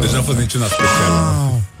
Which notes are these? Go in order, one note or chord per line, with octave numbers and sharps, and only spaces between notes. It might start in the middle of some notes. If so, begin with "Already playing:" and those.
Already playing: D#2 D#3 G#3
D#5
D#2 D#3 G#3 D#4 C#5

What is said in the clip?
Deci n-a fost niciuna specială Ah,